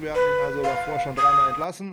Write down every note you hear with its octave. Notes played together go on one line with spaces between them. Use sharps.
B4
F5
D#6